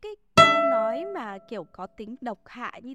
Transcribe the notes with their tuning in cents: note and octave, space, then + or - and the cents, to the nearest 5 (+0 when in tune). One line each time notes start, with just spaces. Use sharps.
E5 +20